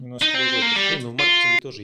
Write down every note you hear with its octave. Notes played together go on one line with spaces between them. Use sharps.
D#4
C4
A#3
G3
F4